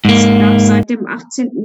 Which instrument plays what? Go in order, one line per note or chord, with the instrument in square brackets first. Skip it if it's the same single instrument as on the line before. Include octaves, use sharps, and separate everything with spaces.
[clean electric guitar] G#2 A#3